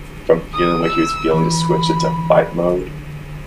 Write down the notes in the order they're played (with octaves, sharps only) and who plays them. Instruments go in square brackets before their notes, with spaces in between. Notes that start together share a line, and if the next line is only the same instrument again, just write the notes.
[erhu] D#6
E6
[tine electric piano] E3 [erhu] B5